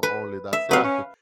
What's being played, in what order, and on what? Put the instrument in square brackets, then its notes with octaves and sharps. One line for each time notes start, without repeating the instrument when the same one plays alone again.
[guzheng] B4
E5
[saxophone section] C3 F#3 B3 [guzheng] B4 F5
[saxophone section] C#4